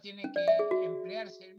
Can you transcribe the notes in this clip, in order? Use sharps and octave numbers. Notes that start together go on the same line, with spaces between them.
C#4
D5
E5
G#4
F#4